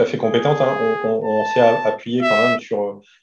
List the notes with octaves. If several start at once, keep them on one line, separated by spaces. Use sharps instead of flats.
G#4
A5
E5